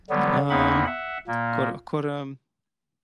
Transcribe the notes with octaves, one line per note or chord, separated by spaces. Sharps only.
D3 F#3 G3 B3
E2 A#3 C4 D#4 F#5 B5
E5 F#5
A#2 A#3